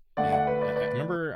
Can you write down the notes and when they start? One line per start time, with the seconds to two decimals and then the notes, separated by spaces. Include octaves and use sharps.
0.17 D3 A3 E4 D5 F#5
0.32 D5 F#5
0.47 B4
0.61 B4 D5
0.76 B4 D5